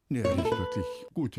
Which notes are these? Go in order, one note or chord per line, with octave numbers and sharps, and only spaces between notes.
C#5
C4
E4
A4
B4